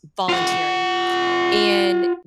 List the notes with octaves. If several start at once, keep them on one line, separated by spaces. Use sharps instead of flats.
F4 F#5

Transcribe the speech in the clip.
volunteering. And